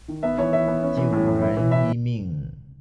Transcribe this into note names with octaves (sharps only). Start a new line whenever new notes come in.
D#3
B3 E5
E3 C#5
E3 E5
B3
C#4
E3
A2
A2
E4
E3
E4 E5